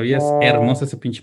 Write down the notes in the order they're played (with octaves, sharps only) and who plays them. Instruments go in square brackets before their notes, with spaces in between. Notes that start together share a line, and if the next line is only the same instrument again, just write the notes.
[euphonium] D3